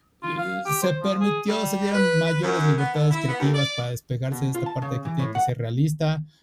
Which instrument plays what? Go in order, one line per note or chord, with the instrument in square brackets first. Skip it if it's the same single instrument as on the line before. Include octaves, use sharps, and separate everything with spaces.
[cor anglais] F4
F5
G4
C5
F3
G#4
[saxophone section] G3
B4
B4
F#2
B3
D3
E4
B3
D#2
D5
[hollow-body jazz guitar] B2
F4
A5
C#3
E3
A2
F#5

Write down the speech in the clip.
Eh, se permitió, se dieron mayores libertades creativas para despegarse de esta parte de que tiene que ser realista.